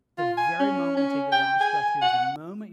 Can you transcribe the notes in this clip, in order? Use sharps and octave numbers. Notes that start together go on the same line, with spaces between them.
F4
G#5
C#4
C#4
G5
G#5
F#5